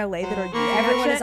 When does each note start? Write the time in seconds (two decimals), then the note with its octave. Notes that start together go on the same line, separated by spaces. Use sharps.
0.22 F#3 C5
0.54 A#3 C4 A#4 B5 C#6